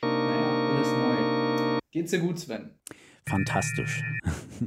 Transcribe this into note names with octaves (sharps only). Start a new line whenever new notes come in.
C3 A#3 D4 D#4 A#4 C#6
A#2 D3 D#3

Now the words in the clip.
naja, alles neu. Geht's dir gut, Sven? Fantastisch.